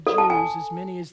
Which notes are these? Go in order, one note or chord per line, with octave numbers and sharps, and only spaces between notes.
A4
A5
G#5